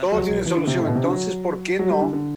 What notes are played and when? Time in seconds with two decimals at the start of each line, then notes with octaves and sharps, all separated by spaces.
0.12 F#3
0.46 E3
0.56 D3
0.67 C3
0.79 A2
0.87 B2
0.95 C3
1.04 D3
1.12 F#3
1.79 F#3
1.90 G3
2.01 D3
2.13 D3